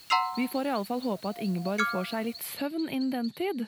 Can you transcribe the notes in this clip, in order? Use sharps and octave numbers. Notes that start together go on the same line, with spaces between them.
F#5 A#5 C6 E6 C7 F7
D6 F6 G#6 C#7